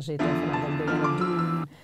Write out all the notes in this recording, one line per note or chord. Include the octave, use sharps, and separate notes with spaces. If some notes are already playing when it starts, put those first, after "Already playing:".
E2 D3 F3 E5
A5
E2 D3 F3 F6
D6
E6
E6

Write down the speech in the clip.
zitten. En van, nou, wat ben je aan het doen?